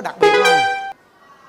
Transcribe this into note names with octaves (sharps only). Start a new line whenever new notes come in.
G#4
B4
G5